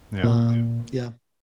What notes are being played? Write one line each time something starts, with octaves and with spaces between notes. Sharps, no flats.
A#2